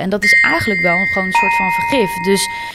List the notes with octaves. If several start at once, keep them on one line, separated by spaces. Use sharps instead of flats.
A#6 C7
A#5 D#7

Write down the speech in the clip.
En dat is eigenlijk wel gewoon een soort van vergif. Dus